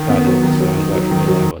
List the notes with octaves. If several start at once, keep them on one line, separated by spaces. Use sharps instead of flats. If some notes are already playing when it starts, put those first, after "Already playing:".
Already playing: D#3
B3
F#3
D#3
F#3
D#4
F#3
D#3
F#3